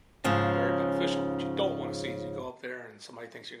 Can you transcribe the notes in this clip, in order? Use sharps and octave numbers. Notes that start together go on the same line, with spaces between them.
G#2 C#3 F3